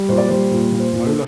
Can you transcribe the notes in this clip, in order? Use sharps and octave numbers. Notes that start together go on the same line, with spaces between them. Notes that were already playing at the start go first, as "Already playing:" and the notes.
Already playing: G3
A#2 C5
D5
G3 C5
A#2
A#2
C5
A#2
A4